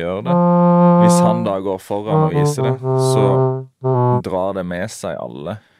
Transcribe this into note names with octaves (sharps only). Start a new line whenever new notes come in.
F3
D#3
D3
C3
C3
C3
B2